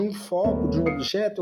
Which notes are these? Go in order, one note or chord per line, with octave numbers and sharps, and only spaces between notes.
D#1 A3 B3 A#4 C#5
F5 D#6 C7 C#7